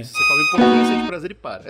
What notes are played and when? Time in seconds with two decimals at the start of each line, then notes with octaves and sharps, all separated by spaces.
0.16 D#6
0.58 A#3 B3 D#4 F#4